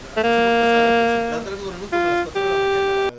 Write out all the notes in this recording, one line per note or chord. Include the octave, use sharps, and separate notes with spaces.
A3
A#3
F4
G4